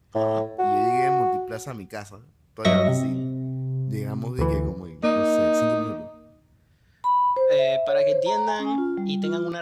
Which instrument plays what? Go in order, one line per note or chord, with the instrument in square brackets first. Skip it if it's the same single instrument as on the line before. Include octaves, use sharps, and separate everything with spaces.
[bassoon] A2
F#4
[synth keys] G2 F#3 D#5 E5 C#6 A#6
C3
D2 E3
[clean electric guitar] A#3 [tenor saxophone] D#4
[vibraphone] B5
C5
E5
C#5
C5
A#5
G#5
C#4
F4
G3
F4